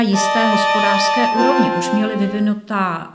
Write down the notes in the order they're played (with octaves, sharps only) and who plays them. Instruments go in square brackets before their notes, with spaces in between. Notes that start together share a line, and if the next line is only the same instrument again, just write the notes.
[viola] D5 D#5 [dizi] A5
[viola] C4 F4
C4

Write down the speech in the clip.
jisté hospodářské úrovni, už měly vyvinutá